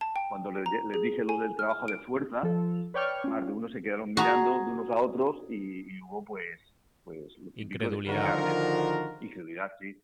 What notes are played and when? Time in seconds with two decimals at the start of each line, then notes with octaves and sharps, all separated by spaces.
0.01 A5
0.16 G5
0.66 A#5
0.94 G#4
1.29 G#5
1.59 F6
1.88 D7
2.43 F3 A4
2.94 B4 C#5 D5 G5 C#6 F6
3.24 C#4 F4
4.17 F#4 G#4 A#5
8.08 D3 D#3 F3 F4 F#4 A#4